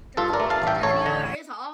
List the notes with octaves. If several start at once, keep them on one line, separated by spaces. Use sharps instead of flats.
G2 F4 A4
A#4 D5
A3
F5 A5
A1
E5 G5
A1 A4 C#5
D3